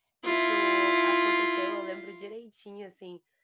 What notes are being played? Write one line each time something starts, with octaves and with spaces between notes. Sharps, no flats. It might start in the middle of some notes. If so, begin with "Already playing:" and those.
E4 F4